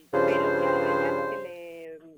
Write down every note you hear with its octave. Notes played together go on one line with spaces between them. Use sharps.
G2 C#3 F3 C5